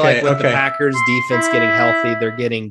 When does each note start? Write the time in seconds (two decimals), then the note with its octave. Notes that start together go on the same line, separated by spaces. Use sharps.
0.24 E5
0.94 C6
1.32 E4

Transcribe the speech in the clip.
like Okay, with the. Packers defense getting healthy, they're getting